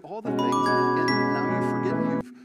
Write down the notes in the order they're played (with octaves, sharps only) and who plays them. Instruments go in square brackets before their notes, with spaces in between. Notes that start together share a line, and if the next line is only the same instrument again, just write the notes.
[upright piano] B2 G#3 C#4 F#4
[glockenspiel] B5
D6
[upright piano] B2 G#3 C#4 F#4 [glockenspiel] G#6
[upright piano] B2 G#3 C#4 F#4 [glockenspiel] B6
[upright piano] B2 G#3 C#4 F#4
E3 A3 C#4